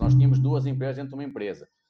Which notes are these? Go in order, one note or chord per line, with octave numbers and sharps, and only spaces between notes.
C3 D4